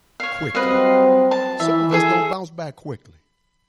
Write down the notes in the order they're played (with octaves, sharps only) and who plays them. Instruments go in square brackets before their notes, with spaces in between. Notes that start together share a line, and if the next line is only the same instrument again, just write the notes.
[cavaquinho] C#5 F5
[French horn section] F#3 G3 C4 [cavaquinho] B4 D#5 F5
[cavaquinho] A5
[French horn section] E3 [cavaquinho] E5
[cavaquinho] G#4 A4 E5